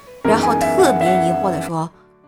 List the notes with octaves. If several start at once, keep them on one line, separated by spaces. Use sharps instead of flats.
F#2 E3 G#3 B3 D#4 A#4
G#5
E5
F#5
E5
F#5